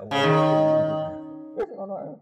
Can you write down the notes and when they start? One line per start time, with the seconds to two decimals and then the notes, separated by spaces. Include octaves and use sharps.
0.11 C#3
0.23 D#3